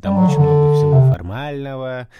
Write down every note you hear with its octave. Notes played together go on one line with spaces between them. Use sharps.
G3
F#3
D3
D3
C3